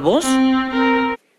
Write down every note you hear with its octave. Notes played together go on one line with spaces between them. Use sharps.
C4
C4 A#4